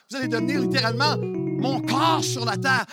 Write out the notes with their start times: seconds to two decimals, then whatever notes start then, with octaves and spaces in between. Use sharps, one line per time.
0.22 B2 D#4
0.39 F#3 E4
0.55 F#3 F#4
0.73 B2 B4
0.89 B2 A#4
1.05 F#3 G#4
1.22 F#3 F#4
1.34 C#3 E4
1.47 D#4
1.56 C#3 C#4
1.72 B2 D#4
1.84 B2 D#4
1.97 E4
2.04 B2 F#4
2.21 A#2
2.38 A#2
2.55 F#3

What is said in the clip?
Vous allez devenir littéralement mon corps sur la terre.